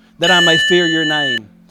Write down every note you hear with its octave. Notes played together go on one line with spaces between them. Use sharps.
A6 F#7